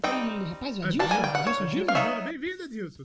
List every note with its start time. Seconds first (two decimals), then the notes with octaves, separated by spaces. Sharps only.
0.04 G3 C4 D#4 G5
0.99 G3 A#3 D4 A5
1.11 G#5
1.24 G5
1.35 F#5
1.47 C#5
1.88 F5
1.95 F#3 B3 D#4 E5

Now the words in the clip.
Como é o nome do rapaz? O Adilson? Adilson, Júnior? Júnior. Bem-vindo, Adilson.